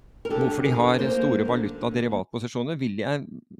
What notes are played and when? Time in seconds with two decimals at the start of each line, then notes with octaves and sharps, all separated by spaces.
0.25 A#4
0.30 D3 G4 A4
0.53 F#2
0.65 G#4 A#4
0.77 D3
0.99 A#3 A#4 C5
1.22 F#2
1.45 D3
1.68 D3
1.91 A#3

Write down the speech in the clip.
Hvorfor de har store valuta-derivatposisjoner, vil jeg